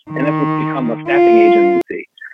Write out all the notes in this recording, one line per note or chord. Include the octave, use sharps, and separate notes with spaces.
D#3
F4